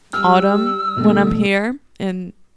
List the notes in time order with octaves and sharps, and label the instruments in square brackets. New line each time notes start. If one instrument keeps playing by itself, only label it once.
[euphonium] G3 [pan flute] E6 [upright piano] F6
[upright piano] B2 A3 [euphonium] D3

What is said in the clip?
autumn when I'm here and